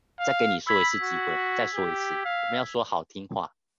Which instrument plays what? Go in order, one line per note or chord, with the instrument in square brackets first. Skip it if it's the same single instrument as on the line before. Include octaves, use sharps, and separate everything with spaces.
[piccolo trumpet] F5
[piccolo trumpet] B5 [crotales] E6 G#6 B6
[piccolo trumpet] F#4
G4
F5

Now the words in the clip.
再给你说一次机会，再说一次，我们要说好听话